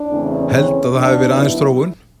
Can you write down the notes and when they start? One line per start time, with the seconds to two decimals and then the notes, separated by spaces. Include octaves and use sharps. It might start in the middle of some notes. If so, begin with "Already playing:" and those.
Already playing: D4
0.09 E2 C#3 E3 A3 C4
0.51 C#4
0.93 D#2 D3 F#3 B3 D4
1.35 E4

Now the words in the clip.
held að það hefði verið aðeins tróun